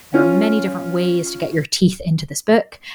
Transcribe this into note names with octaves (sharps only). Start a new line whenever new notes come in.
C#4 F4